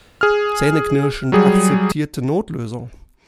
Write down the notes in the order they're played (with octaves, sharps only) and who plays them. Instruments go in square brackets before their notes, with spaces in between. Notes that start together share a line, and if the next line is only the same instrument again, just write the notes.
[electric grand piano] G#4 F6
F#3 G3 G#4